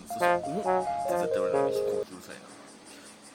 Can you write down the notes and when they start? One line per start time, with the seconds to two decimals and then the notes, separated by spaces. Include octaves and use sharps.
0.10 F5
0.21 F3 D#5
0.43 F5
0.65 F#3 G#5
0.87 F5
1.05 C#5
1.09 F3 D#5
1.24 A#4
1.31 C5
1.53 C#3 G#4
1.75 G#4